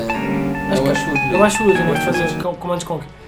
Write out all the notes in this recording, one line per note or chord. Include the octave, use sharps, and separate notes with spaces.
A5
D3 G3 A#3 C#4 A#5
A5
A5
G#5
A5
A5
A5
D#3 F#3 A#3 G#5
G5
G#5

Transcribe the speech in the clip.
É, Acho é o que- Ashwood É mesmo. o Westwood, né? Que Westwood. fazia Co- Command Conquer.